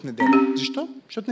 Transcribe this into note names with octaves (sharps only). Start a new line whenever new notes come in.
C4
C#4
G4